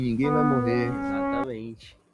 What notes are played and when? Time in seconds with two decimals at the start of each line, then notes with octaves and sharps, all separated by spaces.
0.24 B3
0.68 C#4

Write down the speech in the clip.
ninguém vai morrer. exatamente.